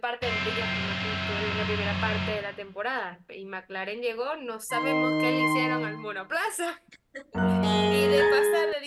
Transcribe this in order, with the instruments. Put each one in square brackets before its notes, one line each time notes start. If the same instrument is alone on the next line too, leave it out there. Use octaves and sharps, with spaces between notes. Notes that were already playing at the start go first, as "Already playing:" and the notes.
[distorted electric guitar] F#2 C4
[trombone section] D#3 [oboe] C6
[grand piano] F#2 A#3 F#6
[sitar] G#3
[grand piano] A#5 G#6 A6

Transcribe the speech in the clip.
parte del brillo de Aston Martin estuvo en la primera parte de la temporada y McLaren llegó, no sabemos qué le hicieron al monoplaza. y de pasar de